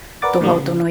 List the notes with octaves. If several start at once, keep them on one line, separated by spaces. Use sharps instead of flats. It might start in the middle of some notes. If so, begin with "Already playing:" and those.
A#4 B4 D5 F#5 D6 A6
A2 D3 E3 G3 A#3
C#3